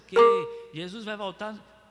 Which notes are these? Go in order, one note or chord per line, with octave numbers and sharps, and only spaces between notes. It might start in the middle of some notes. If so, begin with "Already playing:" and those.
A#4 A#5 D6